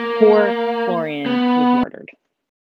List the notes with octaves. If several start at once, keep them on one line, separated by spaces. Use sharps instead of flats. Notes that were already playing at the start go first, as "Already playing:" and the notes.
Already playing: A#3
B3